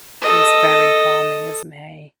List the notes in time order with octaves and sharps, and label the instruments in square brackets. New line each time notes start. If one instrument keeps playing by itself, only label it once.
[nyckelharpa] A4 D#5